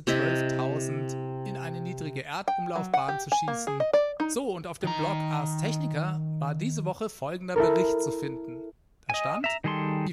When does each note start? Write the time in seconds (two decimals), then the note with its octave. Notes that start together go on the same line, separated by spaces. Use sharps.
0.07 C3 E4 D#5 E5
2.48 G5
2.76 F#3
2.94 F#5
3.08 G4
3.32 G#5
3.48 A#3
3.67 G#4
3.80 D#5
3.93 D5
4.20 D#4
4.84 D#3 A#5
7.56 E4 A4 A#4
9.10 D#5 G#5
9.44 E5 A#5
9.64 D#3 G3 G#4 A4 C6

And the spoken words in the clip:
12.000 in eine niedrige Erdumlaufbahn zu schießen. So, und auf dem Blog Ars Technica war diese Woche folgender Bericht zu finden. Da stand, die